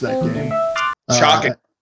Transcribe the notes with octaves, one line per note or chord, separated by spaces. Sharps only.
C4
E2
D3 A3
E5
C6 D6 D#6 F6 F#6 A6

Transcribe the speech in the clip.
That game. Uh, Shocking.